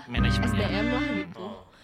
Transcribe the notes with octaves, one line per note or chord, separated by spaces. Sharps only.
B1 G2 D#6 G6
D4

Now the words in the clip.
management ya. SDM lah gitu.